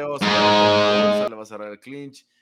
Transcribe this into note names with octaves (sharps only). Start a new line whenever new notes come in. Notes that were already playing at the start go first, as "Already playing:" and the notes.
G#2 G#3